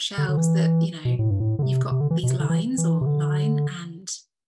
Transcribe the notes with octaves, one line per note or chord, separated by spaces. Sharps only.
D3
D3
E3
B2
A2
G2
A2
D3
C3
C3
D3
E3
B2
C3
D3
E3
E3
C3
D3